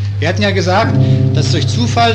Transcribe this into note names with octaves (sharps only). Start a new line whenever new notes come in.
C#2 C3